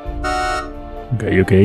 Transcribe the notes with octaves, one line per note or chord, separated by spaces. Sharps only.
F#4 D#5 F#5 E6 F6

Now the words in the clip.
Ok, ok.